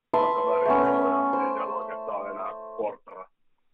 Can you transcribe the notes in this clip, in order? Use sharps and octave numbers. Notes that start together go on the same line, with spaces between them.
B4 E5 A5 C6
A3 B3 C#4
C5